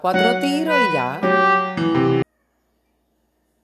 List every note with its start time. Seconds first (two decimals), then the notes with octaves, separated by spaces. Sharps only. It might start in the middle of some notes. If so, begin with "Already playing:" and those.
0.14 F#3 F#5
0.69 B4
1.23 F#3 G4
1.77 E3
1.95 C3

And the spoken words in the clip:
cuatro tiros y ya.